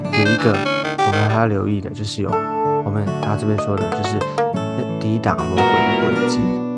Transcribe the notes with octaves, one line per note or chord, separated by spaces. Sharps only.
G#4
C5
E3
G3
C#4
D#3
G4
D#3
G3
A4
G#5
D#5
A4
B3
F#4
C5
A#3
A#2 G#3 B3 F#4 A#4